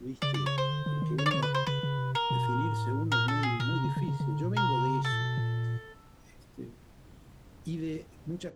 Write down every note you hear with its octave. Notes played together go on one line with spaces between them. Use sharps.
C#3 D5
D5
C#5
C5
D3
D3
D#3
D3 C#5
D5
D3 C#5
B4
C#3 C5
C#3 B4
C#3
C3
A#4
B2
A#2
A2
A#2 A#4
A4
G#4
A#2 A#4
C3
C#3
C#3
C#3
C#3
D3
A#2
B2 A#4
C3
C#3
C3 A4
A#2
B2
A#2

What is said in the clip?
¿viste? Porque uno definirse uno es muy, muy difícil. Yo vengo de eso. Este, y de mucha